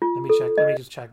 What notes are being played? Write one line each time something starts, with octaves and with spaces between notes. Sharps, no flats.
F4
A4
D#5